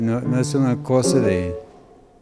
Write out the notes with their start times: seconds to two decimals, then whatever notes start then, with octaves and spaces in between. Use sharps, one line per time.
0.25 D3
1.03 F3 F#3 C4 C#4 G4
1.23 A4 C#5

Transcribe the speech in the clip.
No, es una cosa de,